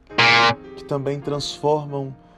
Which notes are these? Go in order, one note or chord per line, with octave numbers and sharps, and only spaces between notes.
A#2